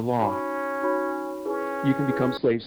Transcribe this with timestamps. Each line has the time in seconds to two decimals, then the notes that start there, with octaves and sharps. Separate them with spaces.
0.20 C#4 D#4 F#4 C#5 G#5 B5
0.82 D#4 F#4 C#5 G#5 B5
1.45 C#4 E4 G#4 B4
2.08 E4 G#4 B4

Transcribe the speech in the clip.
law. You can become slaves